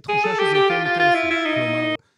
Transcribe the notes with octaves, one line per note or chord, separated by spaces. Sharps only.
G#4
A4
G4
G4
F4
F4
F4
E4
E4
D#4